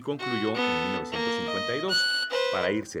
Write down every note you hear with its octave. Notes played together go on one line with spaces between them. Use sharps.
F#4
B3 A4
A#3
D#5
F#6
B4 C5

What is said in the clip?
concluyó en 1952 para irse